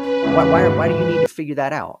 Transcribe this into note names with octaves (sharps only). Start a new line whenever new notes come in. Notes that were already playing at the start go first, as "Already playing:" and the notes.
Already playing: C#4 B4
E2 C#3 G#3 C#4 E4
G#2 D#3 A3 D#4 F#4
G#2 E3 G#3 B4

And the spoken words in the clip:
Why, why, why do you need to figure that out?